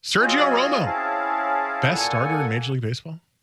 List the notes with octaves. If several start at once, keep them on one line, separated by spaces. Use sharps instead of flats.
F#3 C4 F4 F#4 G#4 D#5
C4 C#4 E4 G#4 F5 A5
A#2 A#3 A4 F#5 G#5